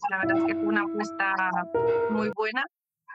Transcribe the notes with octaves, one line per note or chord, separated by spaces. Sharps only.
E4
A#4
B4